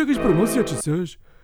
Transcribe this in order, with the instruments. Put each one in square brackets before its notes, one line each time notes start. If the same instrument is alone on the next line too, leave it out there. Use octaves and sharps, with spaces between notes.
[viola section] E3 A3 C4 G4 D#5